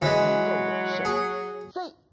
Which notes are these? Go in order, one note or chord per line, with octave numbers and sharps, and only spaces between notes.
E3 F#3 G#3
G#4